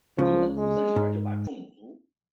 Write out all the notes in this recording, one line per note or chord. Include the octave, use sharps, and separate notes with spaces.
C#2 C#3 F3
G#3
G#2